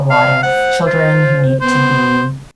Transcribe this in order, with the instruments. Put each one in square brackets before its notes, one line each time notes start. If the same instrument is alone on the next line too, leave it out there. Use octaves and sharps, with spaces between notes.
[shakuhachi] D5 [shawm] F5
[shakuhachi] C5 [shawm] F#5
[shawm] F4
[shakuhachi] B3 [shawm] C5